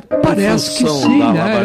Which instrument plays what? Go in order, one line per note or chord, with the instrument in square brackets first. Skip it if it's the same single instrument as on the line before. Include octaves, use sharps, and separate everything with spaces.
[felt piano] D4 C5 D#5
[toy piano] D4 B5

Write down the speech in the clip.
parece que sim, né?